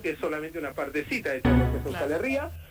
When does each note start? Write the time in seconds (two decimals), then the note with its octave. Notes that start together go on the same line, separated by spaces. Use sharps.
1.45 C#2 B2 B3 F#5 G#6